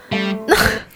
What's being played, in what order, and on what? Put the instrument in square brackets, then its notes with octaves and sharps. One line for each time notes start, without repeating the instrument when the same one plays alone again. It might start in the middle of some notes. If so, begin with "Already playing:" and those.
[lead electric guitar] G3 [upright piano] A3
[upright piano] A3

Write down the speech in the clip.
那